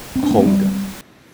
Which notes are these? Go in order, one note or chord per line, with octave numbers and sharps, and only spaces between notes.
C4
D4
A3
C4
G3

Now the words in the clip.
空的。